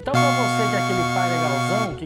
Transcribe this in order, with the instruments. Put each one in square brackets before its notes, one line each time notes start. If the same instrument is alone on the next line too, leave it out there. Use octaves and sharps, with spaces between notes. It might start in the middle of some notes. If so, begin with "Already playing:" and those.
[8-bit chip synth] B2 F5 C#6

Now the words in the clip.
Então, para você que é aquele pai legalzão que